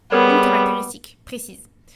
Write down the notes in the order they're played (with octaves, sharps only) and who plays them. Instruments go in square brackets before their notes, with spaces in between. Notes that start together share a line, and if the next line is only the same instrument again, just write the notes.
[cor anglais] G3 [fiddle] B3 [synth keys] G#4 A#4 C#5